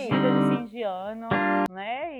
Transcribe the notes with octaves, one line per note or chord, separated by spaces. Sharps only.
D3 G3 C4 D#4
G3 A#3 D4 F4